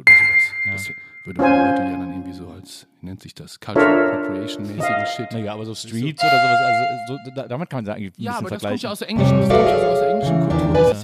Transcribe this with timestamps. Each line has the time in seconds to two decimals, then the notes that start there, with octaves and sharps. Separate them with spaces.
0.07 C7
1.39 C#4 F4 C5 G#5
3.75 D4 F4 A4 A#4 C#5 E5
4.80 D#5 F5
6.19 F5
9.16 F2 G#2 C3 G3 C#5
9.50 F#4 A4 B4 D5 E5 F5
9.66 G#4 C#5 F5
10.23 C#3 E3
10.50 E2 D#3 D4
10.75 B4 D5 G#5